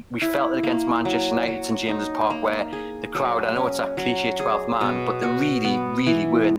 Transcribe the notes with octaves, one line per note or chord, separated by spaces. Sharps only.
E4
A#3
F#3
F#3
D#4
A#3
G#4
F#3
C#4
F#3
G#4
B2
F#4
B3
E3